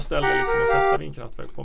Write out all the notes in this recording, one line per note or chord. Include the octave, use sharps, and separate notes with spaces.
G4 F#5 A#5
A#4
G4 F5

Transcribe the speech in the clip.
ställe liksom att sätta vindkraftverk på.